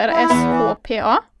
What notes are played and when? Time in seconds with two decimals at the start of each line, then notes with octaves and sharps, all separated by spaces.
0.10 E4
0.29 E2 B3
0.48 E3